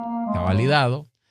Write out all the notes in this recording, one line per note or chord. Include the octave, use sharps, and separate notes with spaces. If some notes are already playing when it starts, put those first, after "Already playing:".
Already playing: A#3
G#3
F#3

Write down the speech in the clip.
está validado.